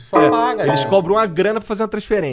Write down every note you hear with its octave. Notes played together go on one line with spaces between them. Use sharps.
D#4 F#4 A4 C5 F5 D6
C#4 G#4 C#5 D#5 E5 A5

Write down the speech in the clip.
Só É, paga, Eles gente. cobram uma grana pra fazer uma transferência.